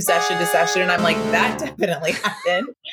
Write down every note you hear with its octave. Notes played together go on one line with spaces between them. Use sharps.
G#4 D5 F#5 D#6
D2 C3 G#3 A3 A4